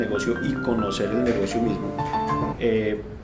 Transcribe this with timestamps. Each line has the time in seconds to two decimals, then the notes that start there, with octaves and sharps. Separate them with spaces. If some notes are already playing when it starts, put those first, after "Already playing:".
Already playing: G3 G6
0.09 C4
0.15 F6
0.25 E3
0.36 G6
0.41 C3
0.56 G3 F6
0.72 C4
0.79 E6
0.87 E3 D6
1.03 C3 E5
1.15 E5
1.19 D4 D5
1.35 D3
1.51 A3 F5
1.66 D3
1.82 D4
1.98 D3 A5
2.13 A3 A5
2.29 D3 C6